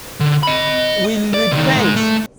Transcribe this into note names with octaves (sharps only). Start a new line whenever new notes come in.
D3
D#5 B5
D5
C#2 D#3
G#2 G#3
A3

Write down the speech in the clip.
We repent.